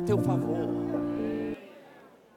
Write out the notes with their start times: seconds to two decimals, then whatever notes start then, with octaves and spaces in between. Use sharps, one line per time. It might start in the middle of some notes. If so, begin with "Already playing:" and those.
Already playing: F3
0.09 A#2
0.17 D4
0.26 C3
0.42 A#2
0.68 D4
0.94 D4
1.19 A3